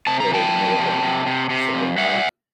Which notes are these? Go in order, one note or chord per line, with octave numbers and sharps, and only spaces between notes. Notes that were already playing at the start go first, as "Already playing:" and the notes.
C3 A5
A#5
E3 G5 A5
F2
C3
C3
C3
C3
F2
G3 E5 F#5